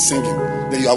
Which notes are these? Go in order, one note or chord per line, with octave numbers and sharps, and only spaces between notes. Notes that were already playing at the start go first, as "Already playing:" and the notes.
Already playing: D#2 G#5
B4
C#3 G#3
G#4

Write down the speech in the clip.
singing. Then you are